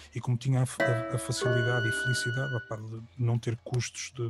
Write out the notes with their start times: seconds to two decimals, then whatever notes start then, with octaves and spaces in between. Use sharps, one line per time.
0.80 E4 C#5 E5 F5
1.41 G4 D#5 F#6